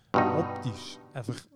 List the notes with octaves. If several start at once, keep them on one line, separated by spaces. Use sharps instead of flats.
G2 B2 D#4